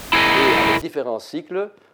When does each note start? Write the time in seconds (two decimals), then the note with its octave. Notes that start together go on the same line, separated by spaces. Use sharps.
0.13 E4 G#4 A#4 D#5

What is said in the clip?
Et avec différents cycles,